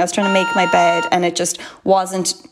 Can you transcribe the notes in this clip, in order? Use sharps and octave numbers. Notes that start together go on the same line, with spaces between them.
A#5 F6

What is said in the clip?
I was trying to make my bed and it just wasn't